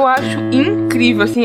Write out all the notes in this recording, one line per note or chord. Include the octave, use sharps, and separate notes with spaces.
A2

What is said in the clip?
eu acho incrível, assim.